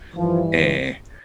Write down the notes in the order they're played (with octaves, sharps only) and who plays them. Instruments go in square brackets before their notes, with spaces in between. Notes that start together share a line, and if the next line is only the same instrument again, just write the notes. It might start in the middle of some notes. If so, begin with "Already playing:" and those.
[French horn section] G2 E3 F3